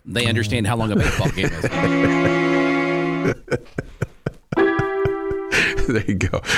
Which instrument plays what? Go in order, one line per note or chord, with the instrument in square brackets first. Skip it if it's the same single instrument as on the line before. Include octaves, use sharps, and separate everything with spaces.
[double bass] G#2
[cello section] E3 C#4 F4
[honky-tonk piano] E4 G4 G#6